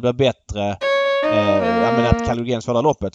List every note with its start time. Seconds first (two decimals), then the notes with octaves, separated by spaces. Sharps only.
0.82 C#5
1.23 D#4
1.63 A#3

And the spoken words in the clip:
blir bättre. Eh, jag menar att Calgary Games får loppet.